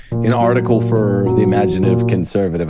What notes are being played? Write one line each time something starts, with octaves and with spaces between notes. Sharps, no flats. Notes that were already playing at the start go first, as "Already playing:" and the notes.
A#2
F#3
A#2
A#2
F#3
F#3
A#2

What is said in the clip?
an article for the Imaginative Conservative.